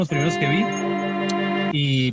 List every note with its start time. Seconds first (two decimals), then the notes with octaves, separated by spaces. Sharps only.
0.11 D3 G3 F4
0.81 F4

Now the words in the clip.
los primeros que vi, y